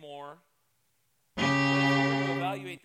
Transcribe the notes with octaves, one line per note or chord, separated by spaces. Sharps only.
C#3 G4